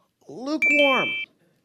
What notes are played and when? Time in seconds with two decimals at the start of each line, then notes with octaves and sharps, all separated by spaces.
0.62 D7
0.71 E7
0.79 G7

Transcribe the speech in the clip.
lukewarm.